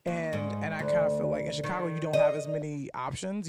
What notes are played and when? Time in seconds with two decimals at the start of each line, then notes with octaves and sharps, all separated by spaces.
0.07 D#2
0.33 G#2
0.79 D2
1.64 D#3
2.13 D#5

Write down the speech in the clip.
And and I kind of feel like in Chicago you don't have as many options.